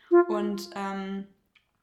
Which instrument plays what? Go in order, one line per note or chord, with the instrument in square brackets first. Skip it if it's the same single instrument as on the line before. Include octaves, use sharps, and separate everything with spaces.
[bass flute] F4